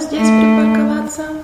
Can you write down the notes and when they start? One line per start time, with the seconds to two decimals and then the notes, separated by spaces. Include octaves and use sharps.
0.16 A3